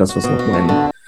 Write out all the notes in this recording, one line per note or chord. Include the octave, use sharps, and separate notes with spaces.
F#4
B2
F#4
A3
D3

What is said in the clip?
das, was noch mein,